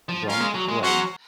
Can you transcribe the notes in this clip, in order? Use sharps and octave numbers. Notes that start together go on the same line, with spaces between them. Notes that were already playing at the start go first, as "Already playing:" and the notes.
F3
C#4 F4 A#4 F5
G#3
F#3
G#3
F#3 C#4 F#4 C5 F#5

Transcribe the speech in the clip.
John Wayne,